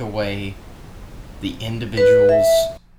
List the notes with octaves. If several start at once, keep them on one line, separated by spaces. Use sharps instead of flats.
B4
E5